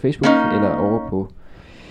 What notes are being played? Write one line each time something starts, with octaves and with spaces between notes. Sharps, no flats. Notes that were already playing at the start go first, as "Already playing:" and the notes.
A#3 C#4 D#4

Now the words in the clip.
Facebook, eller over på øh,